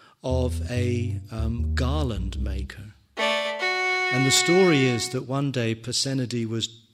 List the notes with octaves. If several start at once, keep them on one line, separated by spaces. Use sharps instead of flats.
E2
G2
D2
D#2
A#1
C2
A3 D5
F#4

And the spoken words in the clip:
of a um, garland maker. And the story is that one day Pasenadi was